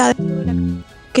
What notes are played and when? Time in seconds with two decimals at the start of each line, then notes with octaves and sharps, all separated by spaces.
0.18 E3 G3
0.44 F2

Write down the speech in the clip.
de la- que